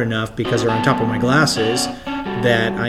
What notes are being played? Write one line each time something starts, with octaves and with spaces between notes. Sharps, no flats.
C4 F4 F#4 C5 D#5
F#2 A3 B3 C#4 A5
B2 C#4 C#5 D5 F#5
C#4 D4
G3 F#4 A4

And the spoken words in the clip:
enough because they're on top of my glasses that I